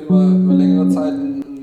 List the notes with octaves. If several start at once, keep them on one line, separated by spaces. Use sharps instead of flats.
F#3
C#4
C4